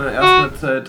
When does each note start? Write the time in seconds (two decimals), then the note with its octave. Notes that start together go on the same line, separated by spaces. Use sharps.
0.22 F#4